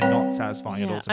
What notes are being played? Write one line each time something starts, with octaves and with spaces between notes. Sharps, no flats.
G3 C4 B4 C#5 G5